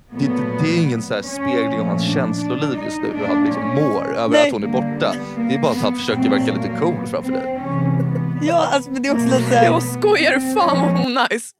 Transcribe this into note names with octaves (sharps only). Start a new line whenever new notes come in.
A#2 F#3 A3 B3
C#4
A#2 F3 A3
D4
D4
D#4
A#2 F#3 A3 D4
C#4
D3 G3 A#3
B3
A#3
B3
A#2 F#3 A3 C4
A#3
B3
C4
C3 E3 G#3 C#4
B3
B2 F#3 A3 A#3
B3
B3
C4
A#2 F3 G#3 C#4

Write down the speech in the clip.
det, det, är ingen så här spegling av hans känsloliv just nu, hur han liksom mår över Nej. att hon är borta. Det är bara att han försöker verka lite cool framför dig. ja, alltså, men det är också lite Jag skojar, fan vad hon är nice.